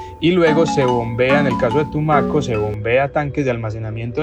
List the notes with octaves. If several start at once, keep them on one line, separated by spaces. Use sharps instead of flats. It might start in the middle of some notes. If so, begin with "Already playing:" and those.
Already playing: A5
F#3 A3 C#4 A5
G#5
B5
A5
F#3 A3 C#4 C#6
B5
A5
F#3 B3 G#4
G#4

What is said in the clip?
y luego se bombea, en el caso de Tumaco, se bombea a tanques de almacenamiento